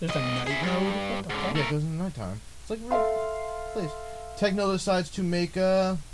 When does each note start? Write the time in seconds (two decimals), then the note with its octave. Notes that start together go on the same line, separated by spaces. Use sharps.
0.09 C2 D#5
0.47 G#4 E5
0.63 G2
1.30 G#2 D3
1.56 A3 A#4
2.91 A4 E5 F5 C6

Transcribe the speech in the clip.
There's a night mode. What the fuck? Yeah, it goes in the nighttime. It's like a real place. Techno decides to make uh